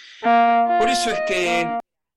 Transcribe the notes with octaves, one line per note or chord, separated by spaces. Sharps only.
A#3
F4
D#5
A#3